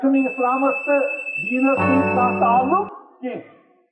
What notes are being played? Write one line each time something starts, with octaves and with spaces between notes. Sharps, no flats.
E7
G2 F#3 A4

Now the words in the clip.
چھُنہٕ اِسلامس تہٕ دیٖنس سۭتۍ کانٛہہ کینٛہہ